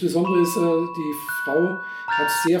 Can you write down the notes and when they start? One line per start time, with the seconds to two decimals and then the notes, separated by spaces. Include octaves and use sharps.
0.25 B5 C#6 E7
1.29 F#6
2.08 A#5 F6 G6 A6 F7